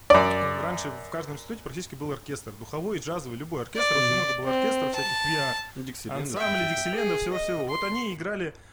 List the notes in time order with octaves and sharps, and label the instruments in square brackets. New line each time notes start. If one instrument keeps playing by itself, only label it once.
[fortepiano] F#2 D5
[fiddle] D5
C4
A5
[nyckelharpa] E5 G5
G#4
D#5
C6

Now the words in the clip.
Раньше в каждом институте практически был оркестр, духовой, джазовый, любой оркестр, очень много было оркестров, всяких ВИА, ансамблей. Диксиленда, всего-всего. Вот они играли,